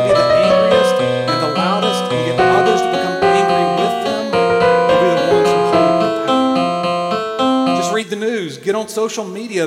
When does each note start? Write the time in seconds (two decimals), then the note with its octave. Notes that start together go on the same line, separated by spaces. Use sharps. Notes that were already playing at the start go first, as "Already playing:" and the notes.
Already playing: B2 D#5
0.09 D5
0.15 E4
0.30 D#5
0.43 F#3
0.50 C#5
0.71 B3 C5
0.99 B2
1.28 E4
1.56 F#3
1.82 B3
2.11 B2
2.38 F3 F#4
2.66 A#3
2.94 C#4
3.22 F3 G4
3.49 F3
3.78 A#3
4.06 C#4
4.33 F3 A#4
4.50 A#4
4.60 F3 B4
4.89 A#3 C5
5.17 C#4
5.31 G#4
5.45 F3
5.72 F3 E4
6.01 A3
6.28 C4
6.56 F3
6.84 F3
7.11 A3
7.39 C4
7.67 F3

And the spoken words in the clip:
be the angriest and the loudest and get others to become angry with them will be the ones who hold the power. Just read the news, get on social media.